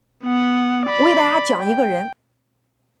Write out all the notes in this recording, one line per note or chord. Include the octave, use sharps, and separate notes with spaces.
B3 F#5
D5 B5
G5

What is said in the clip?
我给大家讲一个人，